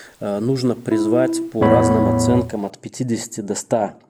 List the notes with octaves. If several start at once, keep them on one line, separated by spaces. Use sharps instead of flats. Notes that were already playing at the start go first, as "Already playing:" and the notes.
E4
A#1 E2 A2 B3 C#5 B5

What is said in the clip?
э, нужно призвать по разным оценкам от 50 до 100